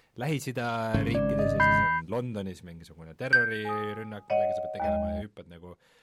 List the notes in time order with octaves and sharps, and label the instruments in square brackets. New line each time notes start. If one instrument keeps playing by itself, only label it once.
[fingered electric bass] G#1 G#2 C#3
[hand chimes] D5
D#5
B5 G6 C7
[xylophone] G6
[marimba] G#5 D#6
C#5 D#5 F#5
D#2 G#3 D#5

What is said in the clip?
Lähis-Ida riikides ja siis on Londonis mingisugune terrorirünnak, millega sa pead tegelema ja hüppad nagu